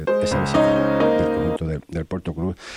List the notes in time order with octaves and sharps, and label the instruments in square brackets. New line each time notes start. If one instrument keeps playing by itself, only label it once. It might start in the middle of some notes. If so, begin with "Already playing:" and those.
[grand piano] G#3 [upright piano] C5
[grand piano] C#2
[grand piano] C#4 [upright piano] D#4 D#5
[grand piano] C#4
[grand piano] A#3 [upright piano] D#4 D#5